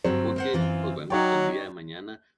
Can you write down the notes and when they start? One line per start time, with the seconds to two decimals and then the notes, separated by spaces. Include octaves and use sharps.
0.05 G2 D3 F#3 C4
0.36 A#4 C5 F#5
0.53 F#2 E3 F4
1.10 F#3 D#4 C#5 D5 G5